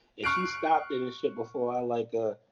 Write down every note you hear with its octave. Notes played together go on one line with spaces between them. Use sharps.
C#6 F6 F#6 C7 D7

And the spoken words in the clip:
And she stopped it and shit before I like uh